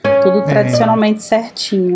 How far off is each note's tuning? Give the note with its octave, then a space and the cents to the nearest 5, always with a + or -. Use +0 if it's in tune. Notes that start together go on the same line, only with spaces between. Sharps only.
C#4 +0
D5 +45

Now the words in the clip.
Tudo tradicionalmente certinho.